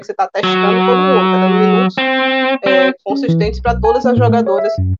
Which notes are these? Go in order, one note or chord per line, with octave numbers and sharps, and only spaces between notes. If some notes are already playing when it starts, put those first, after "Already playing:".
F#3
C4
C4
C#4
E3
B1
B1
G#5
A#3
A2
A3
C#5
E5
F#2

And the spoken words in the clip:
Que você está testando todo mundo, está dando minutos é, consistentes para todas as jogadoras